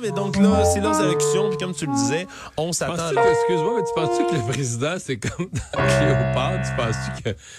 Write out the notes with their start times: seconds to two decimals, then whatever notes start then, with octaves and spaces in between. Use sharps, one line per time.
0.03 C#3
0.32 G3
0.51 F2
0.84 D#4
1.03 D3
1.82 C#4
3.17 A#4 F5 A#5
3.97 F4
5.76 C2 C#5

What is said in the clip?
Mais donc là, c'est leurs allocutions. Puis comme tu le disais, on s'attend leur... Excuse-moi, mais tu penses-tu que le président, c'est comme dans Cléopâtre? Tu penses-tu que,